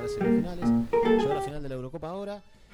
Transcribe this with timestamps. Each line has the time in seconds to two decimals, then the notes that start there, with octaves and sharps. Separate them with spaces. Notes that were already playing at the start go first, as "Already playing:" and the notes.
Already playing: G#4
0.21 G3 A#3
0.62 A#2
0.93 A#4
1.03 G3 A#3 A4
1.19 G#4
1.31 G4